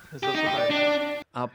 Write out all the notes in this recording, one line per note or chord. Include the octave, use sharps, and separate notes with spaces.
G4
D#4
G4
D5
D4